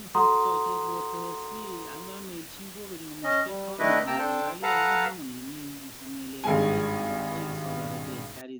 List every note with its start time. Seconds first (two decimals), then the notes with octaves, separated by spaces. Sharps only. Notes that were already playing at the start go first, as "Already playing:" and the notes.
0.15 F#4 A4 F#5 A#5 C6 D#6
3.24 C#4 D#5
3.48 G3
3.79 D#3 A3 D4 E4 B4 D#5
4.07 C3 A#3 G5 A5 A#5 E6
4.19 D4 A4 C5 G5 A5
4.63 A4 B4 F5 F#5 A5 A#5
6.44 G#1 G2 G#3 G#5